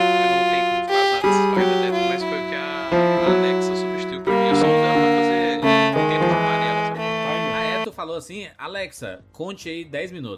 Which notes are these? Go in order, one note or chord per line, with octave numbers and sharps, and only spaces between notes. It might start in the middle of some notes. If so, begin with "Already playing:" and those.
Already playing: F#3 F4
G4
G3 G#4
F#3 G4
F4
E4
F3
F3
F#3
G3 A#3
D3
D#3
D3
C#3 A3
D#3 G#3
F3
E3
A3